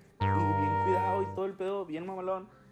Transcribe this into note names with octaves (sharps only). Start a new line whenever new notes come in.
G2 A#4